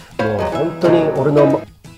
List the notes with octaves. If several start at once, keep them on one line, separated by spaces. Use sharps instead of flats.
C5 C#5 F5 B5
G2 F#3 G#3
E3 E5
C2 A#2 D3 F#3 G#3
F#2 E3 D#4 E4